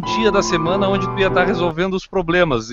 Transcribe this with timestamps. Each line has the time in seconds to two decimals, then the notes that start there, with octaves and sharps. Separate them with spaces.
0.03 A2 F3 B5
0.34 C6
0.50 D6
0.65 B2 G3 C6
0.96 D6
1.28 B2 G3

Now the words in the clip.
dia da semana onde tu ia estar resolvendo os problemas.